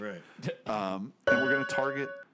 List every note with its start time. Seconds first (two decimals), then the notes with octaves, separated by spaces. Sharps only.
1.27 C#5 F#6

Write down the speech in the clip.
right. um, and we're going to target